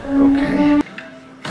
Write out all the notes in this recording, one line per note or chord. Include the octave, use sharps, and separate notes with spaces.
C#4
D4